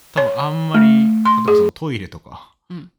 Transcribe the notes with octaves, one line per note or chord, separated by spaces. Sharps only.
C#5
A3
C6
G#4